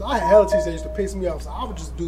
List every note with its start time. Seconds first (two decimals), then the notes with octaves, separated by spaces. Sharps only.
0.22 F4
0.52 D#5